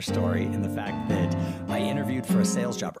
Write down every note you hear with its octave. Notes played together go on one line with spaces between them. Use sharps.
G2 D3 A#3 C4 A4
D2 B2 A5
E2 G2 E3 F3 C4 F4
G#2 E4 C#5 D5 F5 A5
F#3 G#3 C4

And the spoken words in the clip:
story in the fact that I interviewed for a sales job